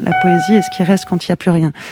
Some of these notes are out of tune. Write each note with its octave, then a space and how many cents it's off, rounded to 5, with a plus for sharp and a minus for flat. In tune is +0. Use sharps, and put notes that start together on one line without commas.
F#5 +20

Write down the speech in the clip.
La poésie est ce qui reste quand il n'y a plus rien.